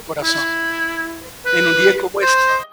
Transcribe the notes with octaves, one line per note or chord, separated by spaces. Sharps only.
E4
B4
C5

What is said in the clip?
corazón. En un día como este,